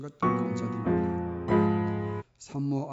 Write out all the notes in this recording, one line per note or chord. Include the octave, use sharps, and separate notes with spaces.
A#2 F#3 B3 C#6
F2 F3 G#3
G#2 F3 G#3 B5